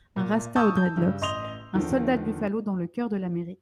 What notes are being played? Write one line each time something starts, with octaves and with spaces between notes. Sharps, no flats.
A#2
A5 C#6 D#6 E6 G6
G6
G2 C#3
A1 D#5 C6 D#6 F7 G7
E2 D3 D#3 F3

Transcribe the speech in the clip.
un rasta aux dreadlocks, un soldat de Buffalo dans le cœur de l'Amérique.